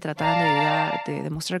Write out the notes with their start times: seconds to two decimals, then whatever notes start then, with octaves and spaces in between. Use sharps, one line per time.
0.18 D5 F5 A5 A#5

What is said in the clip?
trataran de ayudar, de demostrar